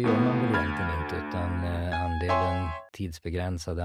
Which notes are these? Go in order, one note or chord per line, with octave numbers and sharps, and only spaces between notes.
D#2 A2 B3
D2 B5 F6 G#6 A6
G#5 G#6
C#5 E5 G5 G#5 C6 C#6